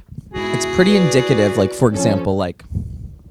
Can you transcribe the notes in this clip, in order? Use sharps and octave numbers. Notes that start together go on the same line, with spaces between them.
G#2 B2 E4 F#4 G#4
E4 B4 D5
F3 C#4 A4